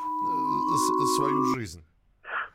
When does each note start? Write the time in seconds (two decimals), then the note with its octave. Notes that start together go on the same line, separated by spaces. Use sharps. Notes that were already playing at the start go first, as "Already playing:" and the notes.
Already playing: D#4 B5
0.10 D#4
0.19 B5
0.27 C4
0.44 D#4 C6
0.62 D#4 C#6
0.69 C6
0.78 F#4
0.95 C4 C#6
1.12 D#4
1.21 D6
1.29 C4
1.38 D6